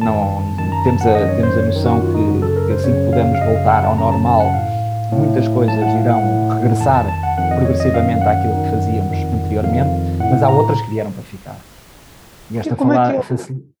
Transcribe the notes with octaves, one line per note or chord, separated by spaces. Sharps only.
F#2 D#3 A5
F#2 D#3 A5
A#5
A5
F#5
F#2 D#3 D#5
C#5
C5
C#5
F#2 D#3
F#4
F4
D#4
F#2 C#3 F#4
A4
A#4
C5
F#2 C#3 C#5
F5
F5
F#2 C#3 D#5
F5
F#5
A5
F#2 C#3 A#5
A5
A5
F#5
A2 F5
A2
A2 A5
F#5
F5
F#5
A2
F2 D#3 A5
A5
A5
F#5
F2 D#3 F#5
D#5
C#5
D#5
F#2 D#3 F5
F#5
F#2 D#3
F2 D#3
F2 D#3 F5
A2 F#5
A#5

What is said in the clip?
Não, temos, a, temos a noção que, que, assim que pudermos voltar ao normal, muitas coisas irão regressar progressivamente àquilo que fazíamos anteriormente, mas há outras que vieram para ficar. E esta como falar, é que é,